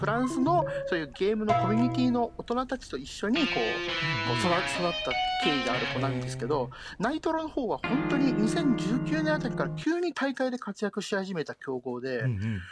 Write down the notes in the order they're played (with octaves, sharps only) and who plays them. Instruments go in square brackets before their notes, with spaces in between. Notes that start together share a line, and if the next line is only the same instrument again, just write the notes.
[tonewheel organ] D3
C6
E4
D3
C#5
[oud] B2 E4 F5
[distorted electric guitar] F3
E3
C#3
D#5
F#5
C4
C#3
[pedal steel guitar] D#3 F3 G#3 D4 F4